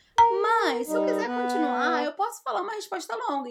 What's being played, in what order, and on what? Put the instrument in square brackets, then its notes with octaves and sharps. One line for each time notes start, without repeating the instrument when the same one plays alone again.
[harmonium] A#4 [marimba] A#5
[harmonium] G3 D#4
B3 B4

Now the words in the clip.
Mas, se eu quiser continuar, eu posso falar uma resposta longa.